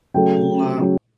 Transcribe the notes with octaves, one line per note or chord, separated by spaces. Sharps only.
C#3 F#3 A3 G5
C#3 F#3